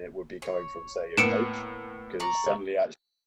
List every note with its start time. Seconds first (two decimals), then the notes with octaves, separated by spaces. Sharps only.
0.42 C#5
1.17 A2 A#3 B3 C#7 D7 E7
2.20 D5 A#5 C#6